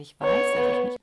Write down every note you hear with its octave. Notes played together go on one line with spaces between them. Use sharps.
B3 C#5
B3